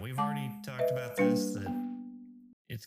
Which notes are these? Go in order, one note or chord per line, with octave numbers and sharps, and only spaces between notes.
G#3 A5 D6
B4 D#5 E5
G3 A#3 D4 B4
B3